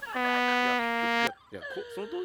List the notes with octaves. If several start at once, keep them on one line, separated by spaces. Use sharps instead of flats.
B3
A#3